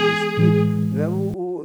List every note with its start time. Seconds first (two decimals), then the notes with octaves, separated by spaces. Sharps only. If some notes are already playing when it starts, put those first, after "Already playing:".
Already playing: E3 G#3 B3 G#4
0.37 A2 E3 G#3